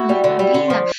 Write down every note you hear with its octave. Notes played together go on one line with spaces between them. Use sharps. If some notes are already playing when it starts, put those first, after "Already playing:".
Already playing: E4 F#4
G3
D3
G3
D3
F3